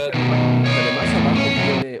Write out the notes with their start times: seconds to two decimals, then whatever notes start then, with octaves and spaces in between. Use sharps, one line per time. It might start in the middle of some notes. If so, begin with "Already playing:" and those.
0.14 B2 D#3
0.66 C#5 D#5
1.01 E2 A2
1.35 C#4 C#5
1.57 C3 F#3